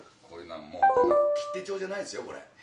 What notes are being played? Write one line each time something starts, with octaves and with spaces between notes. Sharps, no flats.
G5
C5
B4
F4
D5